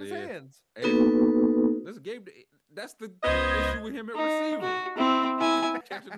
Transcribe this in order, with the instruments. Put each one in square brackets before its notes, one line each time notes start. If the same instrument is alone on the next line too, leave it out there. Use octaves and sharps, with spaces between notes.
[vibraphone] A#3 B3 D#4 F#4 A4 B4
[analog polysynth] C#2 G#6 [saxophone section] B3 C5 D#5
[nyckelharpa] D#4
F#4
C4 E4
E4 G#5